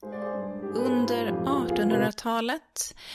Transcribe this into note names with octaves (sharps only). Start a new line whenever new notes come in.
G#3 C5
D5
G#4 C5
G2
G#2 G4
G#4
B4
G#4 C5
G#2
F4
F2 G4
F4 G#4
B3
F4 G#4
C3 G4 B4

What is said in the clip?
Under 1800-talet